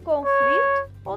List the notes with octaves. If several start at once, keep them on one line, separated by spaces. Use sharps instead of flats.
C#5